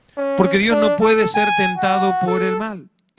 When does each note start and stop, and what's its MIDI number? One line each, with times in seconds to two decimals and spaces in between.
0.17 0.52 61
0.71 0.94 62
1.01 1.26 69
1.35 1.70 80
1.78 2.26 66
2.26 2.56 69